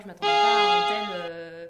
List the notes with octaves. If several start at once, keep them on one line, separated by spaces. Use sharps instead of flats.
G#4 F5